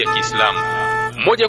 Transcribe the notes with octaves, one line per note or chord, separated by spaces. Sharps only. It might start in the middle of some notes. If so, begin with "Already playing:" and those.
A4 D#6
E6
A4
D#6
A4 D#6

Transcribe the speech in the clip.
ya Kiislamu. Moja